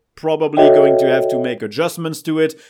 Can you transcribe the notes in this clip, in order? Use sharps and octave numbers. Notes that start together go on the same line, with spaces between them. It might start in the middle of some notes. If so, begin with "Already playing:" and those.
F#4 A4 C#5 D#5 E5 G5